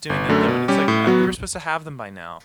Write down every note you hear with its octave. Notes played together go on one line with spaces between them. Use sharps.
G1
F#2 D3 A3
B2
G3 C#4 G4
A2
F#3 B3 F#4